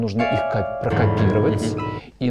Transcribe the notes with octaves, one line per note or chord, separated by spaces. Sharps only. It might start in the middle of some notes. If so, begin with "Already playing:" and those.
C#5 D5 E5 F5 G#5 C#6
G1 E2 G#2 A#3 B3 B5
D#1 B1 G#6
B5 E6 D#7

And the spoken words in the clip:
нужно их прокопировать, угу. и